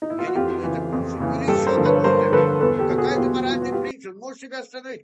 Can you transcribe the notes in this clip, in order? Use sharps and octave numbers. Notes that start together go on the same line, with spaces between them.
D#4
E4
F4
F#4
F2 F4 G4
C#3 E3
F2
C#3 E3
G2 G4 A4
A#4 C5
D3 F3
B4 C#5
G2 A#4 C5
D3 F3 A4 B4
E2 A4 B4
G4 A4
B2
F#4 G#4
E2 F4 G4
B2
F4
F#4
F4 G4